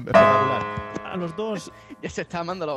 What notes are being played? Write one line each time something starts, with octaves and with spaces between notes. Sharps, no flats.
G#2 E5 D#6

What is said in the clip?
espectacular. A los dos, Ya se está amando los